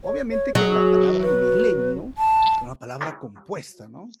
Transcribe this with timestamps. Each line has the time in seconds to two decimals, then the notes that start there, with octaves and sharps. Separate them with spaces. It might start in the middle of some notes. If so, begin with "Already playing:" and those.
0.04 C#5
0.30 C#5
0.55 F#3 G#4
1.22 B4
2.18 A5